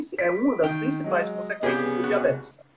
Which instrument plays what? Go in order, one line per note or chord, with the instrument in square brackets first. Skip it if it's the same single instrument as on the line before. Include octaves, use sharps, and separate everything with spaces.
[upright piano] B6 D7
[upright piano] D#3 [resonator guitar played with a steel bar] G5
[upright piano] F#3 G#3 [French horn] D#5
[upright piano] C2 [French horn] C#3 [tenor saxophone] B3 [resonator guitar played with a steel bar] G4 G#4
[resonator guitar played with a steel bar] F#4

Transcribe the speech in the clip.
é uma das principais consequências do diabetes.